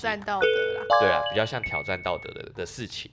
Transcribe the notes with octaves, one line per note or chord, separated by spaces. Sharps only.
A4 B4 F#6
D5 F5 G#5 C6 D6 G#6
F#7
C#7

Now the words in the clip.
挑战道德啦。对啦，比较像挑战道德的的事情。